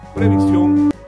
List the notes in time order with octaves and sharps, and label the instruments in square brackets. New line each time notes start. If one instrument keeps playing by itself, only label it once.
[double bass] G2 [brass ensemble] D4